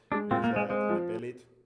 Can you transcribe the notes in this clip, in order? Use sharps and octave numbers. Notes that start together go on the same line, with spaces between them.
G#3 D4
A#2 C4
A#3
C4
G#3
G#3 C4
F3